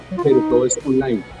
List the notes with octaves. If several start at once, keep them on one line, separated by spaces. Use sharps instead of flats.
F#3
F4
D3
D#4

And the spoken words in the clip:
pero todo es online.